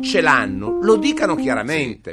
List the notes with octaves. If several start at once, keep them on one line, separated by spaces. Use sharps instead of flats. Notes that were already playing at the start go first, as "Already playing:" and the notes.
Already playing: C4
F4
D#4
D#4
C4